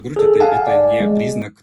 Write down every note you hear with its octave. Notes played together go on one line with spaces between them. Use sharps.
G#4 A4
F5 F#5 G#5 A5
D5
G#3